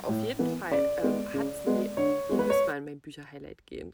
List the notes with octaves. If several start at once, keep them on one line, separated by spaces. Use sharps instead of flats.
A2
E3 B3
C#3 D5
G#3 B3
C#3
G#3 B3
D3 C#5
G#3 B3
B4
C#5